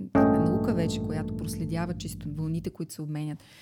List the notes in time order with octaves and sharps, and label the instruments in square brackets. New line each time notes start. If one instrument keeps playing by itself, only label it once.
[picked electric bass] A1 G2 A#2 [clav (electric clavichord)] A3 D#5 G5 [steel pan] C#4